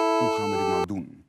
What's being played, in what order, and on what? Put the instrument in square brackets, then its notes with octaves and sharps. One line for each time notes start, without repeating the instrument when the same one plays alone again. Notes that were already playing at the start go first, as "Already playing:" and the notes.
Already playing: [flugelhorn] E4 [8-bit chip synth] A4 A5
[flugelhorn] G4